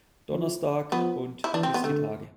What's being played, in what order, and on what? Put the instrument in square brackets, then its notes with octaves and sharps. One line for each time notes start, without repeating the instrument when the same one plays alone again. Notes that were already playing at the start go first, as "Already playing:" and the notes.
[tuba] F3
[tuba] F3 [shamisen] B3
[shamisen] E4
[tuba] E3 [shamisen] D4
[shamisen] C4
B3
[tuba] D3 [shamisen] A3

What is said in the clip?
Donnerstag und bis die Tage.